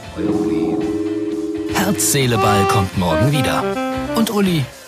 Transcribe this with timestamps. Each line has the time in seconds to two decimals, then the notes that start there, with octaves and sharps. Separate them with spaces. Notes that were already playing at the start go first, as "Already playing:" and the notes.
0.17 D#4 E4 G#4
2.36 G4
3.10 D#4
3.34 C4
3.62 G3
3.75 C4
4.07 D4